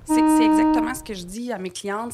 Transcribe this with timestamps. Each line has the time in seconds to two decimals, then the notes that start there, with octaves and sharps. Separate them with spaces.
0.09 D#4